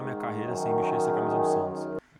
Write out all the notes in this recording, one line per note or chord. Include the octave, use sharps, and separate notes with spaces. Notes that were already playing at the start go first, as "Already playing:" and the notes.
Already playing: G#2 D#3
F#2 D#3
G#4
F#2 D#3